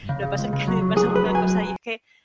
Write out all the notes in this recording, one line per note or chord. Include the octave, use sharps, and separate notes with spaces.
C#3
C#3
C#2
C#3
F#3
F#3
F#3 G#4
F#2 B4
F#3
F#2 G#5